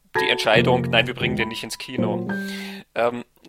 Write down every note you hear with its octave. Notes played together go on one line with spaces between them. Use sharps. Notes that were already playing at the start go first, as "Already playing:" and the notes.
F#4 A4 A5 B5 G#6 A#6
F2 C3 A#3
E1 C#2
B5
A#2 F#3 C5
G3 G6